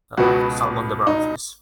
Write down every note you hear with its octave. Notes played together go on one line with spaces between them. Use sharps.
C#2 B2 B3 F#4
D#4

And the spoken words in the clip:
সালমান দ্য ব্রাউন ফিস।